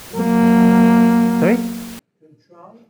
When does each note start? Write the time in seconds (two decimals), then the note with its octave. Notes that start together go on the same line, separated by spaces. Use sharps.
0.13 F#3 A#3